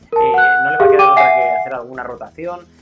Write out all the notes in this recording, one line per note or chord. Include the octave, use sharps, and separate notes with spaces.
A#4 A5
F#5 F#6
G4 G#4 F5
G5 D6 D#7
E5 F#5 G#5 C7